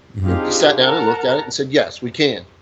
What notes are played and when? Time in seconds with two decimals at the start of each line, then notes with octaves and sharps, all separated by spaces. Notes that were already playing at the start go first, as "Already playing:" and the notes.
0.25 C4 D4 D#4 F4 G4 G#4
0.82 A#4 F#5 A5 A#5